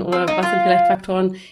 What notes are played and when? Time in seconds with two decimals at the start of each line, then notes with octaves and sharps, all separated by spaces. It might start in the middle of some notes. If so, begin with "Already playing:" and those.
0.12 C4
0.28 D#4
0.43 F4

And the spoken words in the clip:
Oder was sind vielleicht Faktoren,